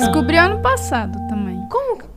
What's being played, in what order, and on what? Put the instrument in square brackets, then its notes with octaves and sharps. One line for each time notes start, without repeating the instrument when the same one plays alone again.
[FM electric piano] F2 A#3 G5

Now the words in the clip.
Descobri ano passado também. Como?